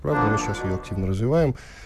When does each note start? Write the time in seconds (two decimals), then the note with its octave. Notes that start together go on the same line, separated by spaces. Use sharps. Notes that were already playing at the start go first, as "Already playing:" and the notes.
0.12 G2 D3 F3 A#3 D4
0.58 B2